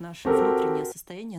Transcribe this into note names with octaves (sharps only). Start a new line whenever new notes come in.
C4 F#4 G4 A4 A#4